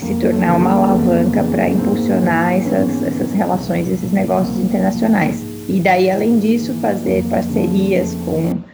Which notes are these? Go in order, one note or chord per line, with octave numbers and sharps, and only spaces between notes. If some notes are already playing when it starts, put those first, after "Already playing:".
F2 A#3
A3
C#3 E3
A#3
F2 A3 B3
C#3 E3
G#2 A#3 C4
E3
G#2 B3 C#4
E3
C2
A#2 F3
C2 A#3 C4
A#2 F3
G#2
E3
G#2 A#3
E3
F2 A#3
C#3 F3
F2 A3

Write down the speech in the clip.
se tornar uma alavanca para impulsionar essas, essas relações, esses negócios internacionais. E daí, além disso, fazer parcerias com,